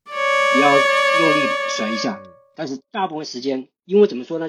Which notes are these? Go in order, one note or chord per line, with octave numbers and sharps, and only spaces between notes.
C#5 D5